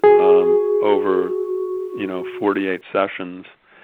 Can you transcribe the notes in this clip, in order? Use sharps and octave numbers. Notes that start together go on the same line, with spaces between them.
F#4 G#4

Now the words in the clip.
um, over, you know, 48 sessions